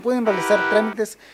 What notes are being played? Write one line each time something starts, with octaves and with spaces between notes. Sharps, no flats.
E4 G4 A#4 B4 F#5